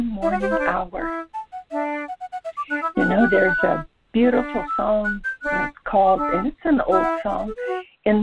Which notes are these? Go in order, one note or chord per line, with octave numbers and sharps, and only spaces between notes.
E4 E5
F#4
G4 C5
E4
D4
E4
A5
F#5
D4 E5
F#5
F#5
F#5
E5
D6
D4 F#6
E4 E6
F#4
F#6
A4
G4 F#6
E4
D4
E4
E4
D4
E6
F#6
G6
D4 F#6
D6
D4 E6
E4 E6
F#5
E5
G5
E5
A4
B4
F#4